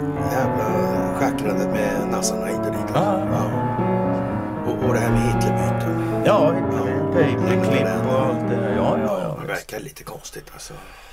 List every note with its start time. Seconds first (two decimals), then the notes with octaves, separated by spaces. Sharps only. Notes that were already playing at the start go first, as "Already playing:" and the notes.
Already playing: F#2 D3
0.16 G#1
0.42 B2
0.68 F#3
0.93 C#2
1.19 C#3
1.45 F#3
1.71 D2
1.97 F#3
2.23 A3
2.49 A2
2.74 G#2
3.00 D#3
3.26 A#1
3.52 B2
3.79 F#3
4.04 C#2
4.30 G#2
4.56 D#3
4.81 A#1
5.08 A#2
5.34 F#3
5.59 A#1
5.85 E3
6.11 A3
6.37 C#3
6.63 G2
6.89 D#3
7.14 A1
7.41 F#3
7.67 A3
7.92 A#2
8.18 D#3
8.44 G3
8.70 D#2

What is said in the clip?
jävla schackrandet med nassarna hit och dit. Alltså. ja, Ja. Och, och det här med Hitlermyten. Ja, Hitler, Ja, paperclip och allt det här. Ja, ja, Ja, det verkar lite konstigt alltså.